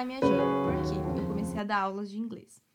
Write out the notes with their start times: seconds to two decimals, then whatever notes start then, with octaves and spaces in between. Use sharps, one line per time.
0.22 F#2 C#3 F#3 B4
0.31 C#5
0.39 G#4 B4
0.64 D#2 D#3 F#3
1.05 F2 C#3 F3